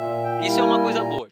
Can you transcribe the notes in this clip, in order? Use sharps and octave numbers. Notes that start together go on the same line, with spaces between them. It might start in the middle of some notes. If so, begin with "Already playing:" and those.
Already playing: A#2 E5
G5
G3 A#3 E4
G#5
A#2 A#5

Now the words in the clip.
isso é uma coisa boa.